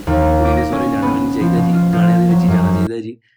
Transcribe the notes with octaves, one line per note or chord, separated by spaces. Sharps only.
D#2
A#3
D6
A#6
C#4
B3
F3
B2
F4
F3
F#3
F#2